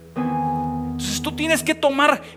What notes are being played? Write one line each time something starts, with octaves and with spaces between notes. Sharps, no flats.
D#3 E3 B3 C4 G#5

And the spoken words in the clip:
Entonces tú tienes que tomar